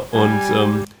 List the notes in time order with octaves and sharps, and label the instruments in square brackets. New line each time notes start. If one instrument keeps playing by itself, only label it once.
[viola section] G3 [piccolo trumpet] G#5